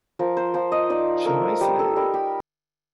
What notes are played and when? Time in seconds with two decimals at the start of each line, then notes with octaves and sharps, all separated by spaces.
0.19 F3 A#4
0.37 C5
0.54 F3 C5
0.72 D#5
0.90 D#4 D5
1.25 A3 A#4
1.61 G3 G4
1.79 A4
1.96 G3 A#4
2.14 G4